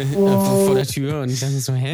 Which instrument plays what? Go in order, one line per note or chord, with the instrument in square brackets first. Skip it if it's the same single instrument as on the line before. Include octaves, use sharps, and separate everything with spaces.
[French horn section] G3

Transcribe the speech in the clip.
äh, vor, vor der Tür und dann so, hä?